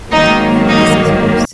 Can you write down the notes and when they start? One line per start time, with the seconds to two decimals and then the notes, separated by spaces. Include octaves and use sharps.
0.11 G#2 D#3 F#3 A#3 D#4
0.69 D#4